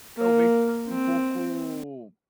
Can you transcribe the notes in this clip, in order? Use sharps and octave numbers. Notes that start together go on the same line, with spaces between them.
A#3
C4